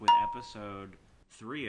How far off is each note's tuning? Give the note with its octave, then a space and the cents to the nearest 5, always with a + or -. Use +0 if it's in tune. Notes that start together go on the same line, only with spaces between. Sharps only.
A#5 +25